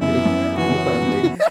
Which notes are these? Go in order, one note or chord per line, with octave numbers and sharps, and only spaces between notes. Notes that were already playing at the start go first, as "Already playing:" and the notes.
Already playing: F#2 E3 B3 E4
F#2
E3 F#4
B3